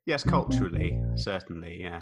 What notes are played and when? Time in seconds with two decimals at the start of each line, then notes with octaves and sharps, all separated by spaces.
0.25 B1 C#3 E3 F3
0.47 A#1 B2 C4
0.72 G#1 D#2 D#3
0.90 A#1